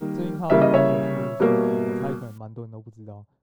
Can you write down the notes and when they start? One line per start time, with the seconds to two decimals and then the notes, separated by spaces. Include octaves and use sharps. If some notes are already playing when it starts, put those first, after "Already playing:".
Already playing: D#3 G3 A#3
0.50 C#3 E3 G3 A#3 E5
0.61 D#5
0.74 C#5 E5
1.40 B2 G3 A#3